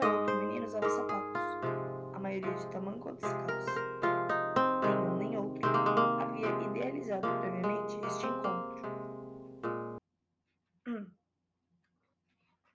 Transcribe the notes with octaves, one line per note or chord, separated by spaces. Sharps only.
G#2 G#3 D#5
C5
G#2 G#3 A#4
G#4
F4
C3 F3 G#3
C3 F3 G#3
C3 F3 G#3 G#4
A#4
C5
A#4
C3 F3 G#3 F4
D#4
C4
C3 D#3 G#3
C3 D#3 G#3 C4
A#3
G#3
A#3
C3 F3 G#3
C3 F3 G#3 A#3
G#3
C3 G#3 A#3
C4
A#3
C3 G#3
A#2 G#3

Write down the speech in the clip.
ou outro menino usava sapatos, a maioria de tamanco ou descalça. Nenhum nem outro havia idealizado previamente este encontro. Hum.